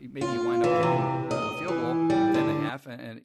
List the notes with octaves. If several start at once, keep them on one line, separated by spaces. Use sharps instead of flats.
F4
E3
C3
D#5
E3
G3
D3